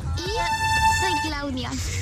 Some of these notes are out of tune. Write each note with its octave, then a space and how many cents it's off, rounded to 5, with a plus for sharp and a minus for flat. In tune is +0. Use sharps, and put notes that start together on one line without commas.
A5 +10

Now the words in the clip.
y soy Claudia.